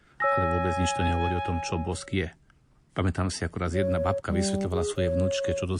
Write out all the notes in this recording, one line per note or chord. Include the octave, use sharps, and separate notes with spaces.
C#5 G#5 E6 A#6
C#5
G3
G#4
C#5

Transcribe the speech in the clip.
ale vôbec nič to nehovorí o tom, čo bosk je. Pamätám si, ako raz jedna babka vysvetľovala svojej vnúčke, čo to